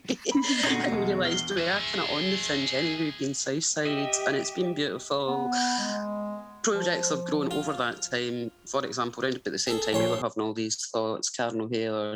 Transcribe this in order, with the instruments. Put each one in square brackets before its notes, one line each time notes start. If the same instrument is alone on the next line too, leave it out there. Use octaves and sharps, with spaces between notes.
[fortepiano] B5
[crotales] C7
[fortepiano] A#2 D3 [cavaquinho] D#4 F#4
[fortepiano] E2 B2 G#3
[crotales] F6 C7 G7
[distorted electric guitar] G#4 E5
[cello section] G4 [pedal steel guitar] D#5 E5
[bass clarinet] B3
G#3
F3
[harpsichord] F4
G#4 A4
A#1 C#5 C6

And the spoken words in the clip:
and we realised we are kind of on the fringe anyway, being Southside, and it's been beautiful projects have grown over that time. For example, around about the same time we were having all these thoughts, Karen O'Hare